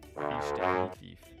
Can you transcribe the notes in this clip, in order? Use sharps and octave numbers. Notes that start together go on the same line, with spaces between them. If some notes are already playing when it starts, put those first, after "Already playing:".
D2
F#2